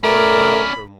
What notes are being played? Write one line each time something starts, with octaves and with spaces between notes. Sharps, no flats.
A3 C#4 A#4 D5 B5